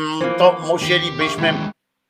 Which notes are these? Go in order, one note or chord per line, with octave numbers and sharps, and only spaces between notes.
E3 F3 A#3 C5
D#2 G4
A#1 A#3 C#6
D#2 E3 G#3 G5